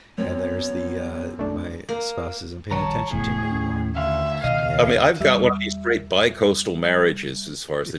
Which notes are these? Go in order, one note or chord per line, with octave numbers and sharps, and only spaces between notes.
F#2 B3 C4 C#5
B1 A3 D4
A#3
A#1 D#3 G3 C#5 A5 A#5
F1 E2 A2 G#4
D#2 C#4
D2 E5 F5
C#2 B2 D#3 D#5 F5
E2 G3 E5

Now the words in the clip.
And there's the uh, my spouse isn't paying attention to me anymore. And I mean, I've got one of these great bi-coastal marriages as far as the